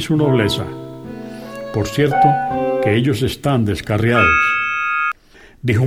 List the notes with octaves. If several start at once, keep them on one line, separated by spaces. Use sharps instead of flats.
C3 E4 A#4
A3 B3
C#5
B3 C#5 F#5 G5
C#3 C4 G4 C5
D#6 F6 G#6 C#7 D#7 E7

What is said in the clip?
su nobleza. Por cierto, que ellos están descarriados. Dijo